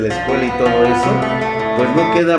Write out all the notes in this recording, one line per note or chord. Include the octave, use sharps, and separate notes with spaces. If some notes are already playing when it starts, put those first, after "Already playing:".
F3
B3
B3
F3
B3
C3
A3
A3
A2
A2
A3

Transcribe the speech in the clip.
la escuela y todo eso, pues no queda